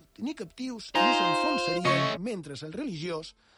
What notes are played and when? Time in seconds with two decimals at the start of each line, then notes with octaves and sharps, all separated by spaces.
0.95 D#4 F4 C5 G#5 A#5
1.85 C#3 A3 C#4 D#5 C#6